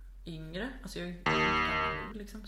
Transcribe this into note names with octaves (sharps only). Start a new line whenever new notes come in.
D#2